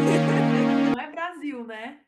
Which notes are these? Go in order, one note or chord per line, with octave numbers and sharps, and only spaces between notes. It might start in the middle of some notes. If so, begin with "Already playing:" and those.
Already playing: D#3 A#3 C#4
D#3 A#3 C#4